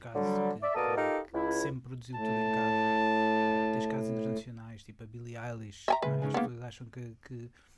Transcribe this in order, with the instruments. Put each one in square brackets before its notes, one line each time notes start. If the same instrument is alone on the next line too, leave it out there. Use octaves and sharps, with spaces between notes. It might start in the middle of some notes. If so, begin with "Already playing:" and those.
[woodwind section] D3 F#3 G3
D5 E5
B2 A#3 A4 A#4 D5 D#6
D#4 F4 G4 A4 A#4
C#2 E4
[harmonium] A2 [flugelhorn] A5
[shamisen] E5 G#5 A#5
[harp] C#3 G#3 [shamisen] B4
[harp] G#3 C#4 D#4
[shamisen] A#3 B3